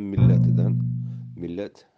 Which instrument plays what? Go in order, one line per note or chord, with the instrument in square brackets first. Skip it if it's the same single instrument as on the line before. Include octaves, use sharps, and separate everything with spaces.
[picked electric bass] B2 F3 G3 A#3